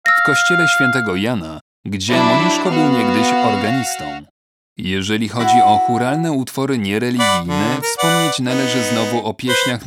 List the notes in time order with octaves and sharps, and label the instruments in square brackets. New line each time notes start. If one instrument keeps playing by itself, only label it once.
[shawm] F5 [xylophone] E6 A#6
[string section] F#3 D4 E4
[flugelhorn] B3 [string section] F#4 F5
[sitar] E4 F#4
[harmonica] D5 F#5 B5
D3
A#4
B4 D5 F#5
B3 D#4
B4 C5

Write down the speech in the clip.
w kościele świętego Jana, gdzie Moniuszko był niegdyś organistą. Jeżeli chodzi o churalne utwory niereligijne, wspomnieć należy znowu o pieśniach